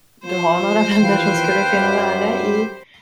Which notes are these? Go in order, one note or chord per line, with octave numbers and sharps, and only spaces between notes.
F3 C5
D#2 E3 F3 B4 F5 G5
F#2 G3 G4 B5